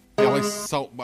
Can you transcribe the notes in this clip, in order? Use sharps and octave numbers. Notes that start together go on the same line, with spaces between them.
G#3